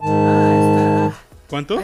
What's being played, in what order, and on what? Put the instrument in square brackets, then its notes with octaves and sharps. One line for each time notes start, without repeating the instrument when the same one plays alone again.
[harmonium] G#2 D#3 A5